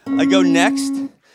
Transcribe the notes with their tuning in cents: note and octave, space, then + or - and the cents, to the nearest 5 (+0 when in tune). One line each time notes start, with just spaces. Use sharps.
C#4 -20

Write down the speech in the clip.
I go next,